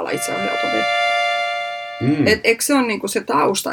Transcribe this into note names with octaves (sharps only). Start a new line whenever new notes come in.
D5 F5